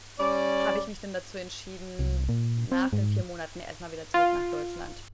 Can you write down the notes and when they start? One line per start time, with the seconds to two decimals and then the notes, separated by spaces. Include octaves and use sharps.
0.17 G3 C#4 D5
1.99 C2
2.29 A#2
2.72 C4
2.93 G#2
4.14 F4